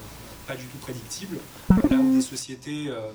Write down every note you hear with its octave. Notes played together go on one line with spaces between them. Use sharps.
F#3
A3
D4
C4